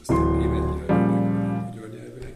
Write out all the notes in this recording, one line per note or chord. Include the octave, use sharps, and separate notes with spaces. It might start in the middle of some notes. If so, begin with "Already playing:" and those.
D1 E3 C6
A#2 C#3 F3 G3